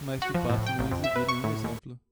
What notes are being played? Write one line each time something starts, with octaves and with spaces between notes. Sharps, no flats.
F#4
F3
A2
G5
A1
F2
E5
B4
C#6
A2
D#2